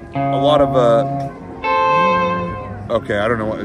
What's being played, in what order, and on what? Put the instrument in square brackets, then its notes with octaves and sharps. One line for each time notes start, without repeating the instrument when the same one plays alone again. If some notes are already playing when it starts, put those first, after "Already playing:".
[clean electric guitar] C#3
[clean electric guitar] A4 [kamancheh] C5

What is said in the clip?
a lot of uh. Okay, I don't know.